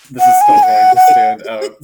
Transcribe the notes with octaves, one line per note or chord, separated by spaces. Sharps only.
F#5
G#5
F#5
F#5